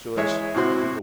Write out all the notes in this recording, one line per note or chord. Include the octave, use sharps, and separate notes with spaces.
E3 G#3 C#5 E5
A2 C3 E4 F#4 C5 C6